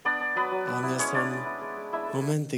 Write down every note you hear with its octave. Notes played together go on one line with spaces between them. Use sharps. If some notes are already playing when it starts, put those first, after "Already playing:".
B3 D4 D5
D4
F#3 B3 B4
F#3
B3
E4
G#3 C#4 C#5
G#3 D4 D5
C#4
E4
G#3
G#3
D4 E4 E5
A3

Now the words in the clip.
Ale měl jsem momenty,